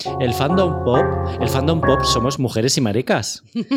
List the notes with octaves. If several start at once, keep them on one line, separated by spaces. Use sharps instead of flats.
F2 C#3 F3 F#4
F#4
F2 C#3 F3 F#4
F2 C#3 F3 G4
F2 C#3 F3
C#2 C3 D#3 C#5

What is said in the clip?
el fandom pop, el fandom pop somos mujeres y maricas.